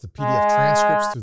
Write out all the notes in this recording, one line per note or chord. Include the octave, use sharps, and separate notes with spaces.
G#3